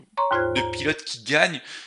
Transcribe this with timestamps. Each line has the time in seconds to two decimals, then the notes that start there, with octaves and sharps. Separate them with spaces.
0.17 C#5 A#5 C6 C#6
0.31 D#2 G#2 F4 C5 F#6 G#6
0.57 A#5